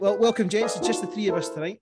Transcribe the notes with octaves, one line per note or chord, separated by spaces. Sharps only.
B4
G5
A4 B4 D5 D#5 F5 G#5
D#4 F4 F#4 A5
E4 A4 A#4 C5